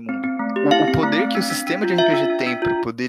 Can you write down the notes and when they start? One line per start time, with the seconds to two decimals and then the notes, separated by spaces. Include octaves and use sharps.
0.09 C4
0.24 C4
0.39 A3
0.56 G4
0.71 E4 F5
0.88 C4
1.03 A3
1.19 C4
1.35 D4
1.50 D4
1.67 D4
1.83 F4
1.98 F4 E5
2.14 D4
2.30 D4
2.46 D4
2.62 F4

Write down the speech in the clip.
mundo. O, o poder que o sistema de RPG tem para poder